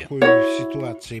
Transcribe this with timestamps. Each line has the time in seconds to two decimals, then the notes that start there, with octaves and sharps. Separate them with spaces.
0.22 E4 F#4 C#5